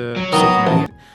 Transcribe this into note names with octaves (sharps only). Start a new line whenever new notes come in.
F#3
D#3 B3 D#4 A#5 D#6
A1 A5